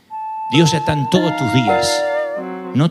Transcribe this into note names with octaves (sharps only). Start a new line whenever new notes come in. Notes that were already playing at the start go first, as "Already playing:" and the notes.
A5
A#4
D#4 D#5 F5 A#5
F4 A#4 D5 F#5
F#3 C4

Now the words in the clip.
Dios está en todos tus días, no